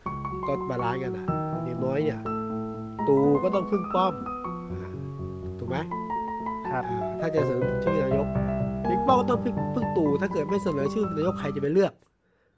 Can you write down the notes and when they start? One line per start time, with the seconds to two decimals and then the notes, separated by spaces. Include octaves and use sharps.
0.06 C#2 C#6
0.25 C#6
0.31 F#3
0.43 C6
0.55 F#3
0.61 C6
0.79 F#3 C#6
1.04 F#3
1.28 D#3 E6
1.53 E3
1.77 A2
2.01 A2
2.25 A3 E6
2.50 A2
2.74 A2
2.99 G#3 A#5
3.17 B5
3.23 B3
3.35 C6
3.48 G#3
3.53 C#6
3.72 G#3 D6
3.84 D#6
3.90 E6
3.96 B3
4.09 E6
4.21 B3
4.26 D#6
4.44 F3 C#6
4.69 F#2
4.94 C#3
5.19 F#2
5.42 F#2
5.68 F3
5.91 A3 B5
6.10 A#5
6.16 A3
6.28 A#5
6.40 A3
6.46 B5
6.64 F#3 A5
6.83 G#5
6.89 F#3
7.01 E5
7.14 F#3
7.20 D#5
7.37 B2 C5
7.62 C2 B4
7.86 G3 C5
8.11 C2 E5
8.35 C2
8.48 E5
8.60 C2
8.84 A#3 G#5
9.08 G2
9.33 G2
9.57 D3 A5
9.81 G2 A5
10.05 F3 B5
10.30 G3 B5
10.49 B5
10.55 G2
10.68 C6
10.80 G3
10.86 C#6
11.03 G2 E6
11.22 D#6
11.27 G2
11.40 D6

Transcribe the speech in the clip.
ก็ balance กันอะ อย่างน้อยเนี่ยตู่ก็ต้องพึ่งป้อมอ่าถูกไหมครับอ่าถ้าจะเสนอชื่อนายกบิ๊กป้อมก็ต้องพึ่งพึ่งตู่ถ้าเกิดไม่เสนอชื่อนายกใครจะไปเลือก